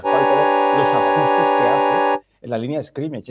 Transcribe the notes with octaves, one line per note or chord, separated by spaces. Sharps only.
D4 G4 B4 C#5 G#5 A#5